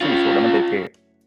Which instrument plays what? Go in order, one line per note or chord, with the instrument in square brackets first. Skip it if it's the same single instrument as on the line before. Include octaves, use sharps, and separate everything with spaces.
[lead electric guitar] C#4 F4